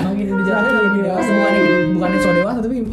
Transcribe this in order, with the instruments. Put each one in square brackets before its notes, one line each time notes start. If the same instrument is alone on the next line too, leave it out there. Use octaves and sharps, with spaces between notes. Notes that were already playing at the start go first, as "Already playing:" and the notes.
Already playing: [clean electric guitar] C4
[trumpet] A#4
[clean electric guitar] E4 [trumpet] C5
[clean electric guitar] D#4
[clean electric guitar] D4 [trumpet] C5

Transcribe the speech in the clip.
makin dijatuhin Semakin dewasa, dewasa, bukannya jadi- bukannya so dewasa tapi